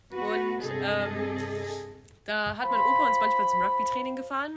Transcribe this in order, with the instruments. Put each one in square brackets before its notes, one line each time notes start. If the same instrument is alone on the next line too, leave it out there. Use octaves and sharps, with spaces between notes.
[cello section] B3 F#4 B4
G2 C3 G#4 A4 D#5
[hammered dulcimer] F3 [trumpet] B5